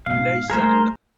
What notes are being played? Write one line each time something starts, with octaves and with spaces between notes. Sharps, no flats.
G#2 B2 F5
G3 A3 G#4 A#4 C5